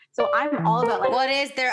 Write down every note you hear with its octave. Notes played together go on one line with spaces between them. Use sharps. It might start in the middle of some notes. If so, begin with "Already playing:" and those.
D5
E3
A#4
C5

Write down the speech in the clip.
So I'm all about like what is there?